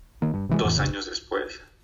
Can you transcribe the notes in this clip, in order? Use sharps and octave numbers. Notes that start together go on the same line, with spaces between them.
D#3 A#3
G2
C3 E3 G#3
F2 A2 E3
F1 A#1 C#3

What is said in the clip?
dos años después